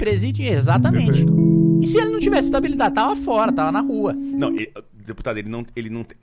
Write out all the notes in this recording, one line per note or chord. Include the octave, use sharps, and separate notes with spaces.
G#2
B2
C#3
B3
F#3
E3
C#3
E3
G#3
E4
C#4
B3
C#4
C#4
C#4
E4